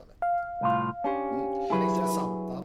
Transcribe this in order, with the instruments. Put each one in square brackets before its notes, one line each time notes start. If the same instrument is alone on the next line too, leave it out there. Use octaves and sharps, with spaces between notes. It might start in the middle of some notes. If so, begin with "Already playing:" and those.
[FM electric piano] F5
[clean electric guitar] C2 A2 F4
[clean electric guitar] C#4 [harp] D4 G4 C5
[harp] F#3 E4 [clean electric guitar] G#4 B4